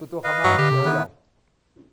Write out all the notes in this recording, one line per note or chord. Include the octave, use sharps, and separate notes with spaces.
B4 D#5 F5
G2 F#3
D3 G4
C3
D#3 B3 E4 B4